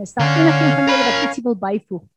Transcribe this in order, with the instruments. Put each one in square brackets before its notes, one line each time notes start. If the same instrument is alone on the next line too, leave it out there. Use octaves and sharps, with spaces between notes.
[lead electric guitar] D3 [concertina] C#4 C#5 F5
[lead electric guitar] A#4 B5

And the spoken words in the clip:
Is daar enigiemand van julle wat ietsie wil byvoeg?